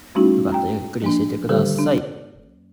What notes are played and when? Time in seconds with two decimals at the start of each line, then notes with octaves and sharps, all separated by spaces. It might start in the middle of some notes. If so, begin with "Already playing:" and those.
0.15 G3 A3 C#4 D#4 E4 F#4
0.52 G5 A#5
1.02 F3 A#3 D4
1.49 D3 D#3 G3 G4 A4
1.79 D4